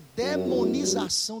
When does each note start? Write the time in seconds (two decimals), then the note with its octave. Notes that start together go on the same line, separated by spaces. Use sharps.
0.21 F#2
0.34 F#2
0.48 E2
0.61 F#2
0.81 G2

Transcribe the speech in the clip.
demonização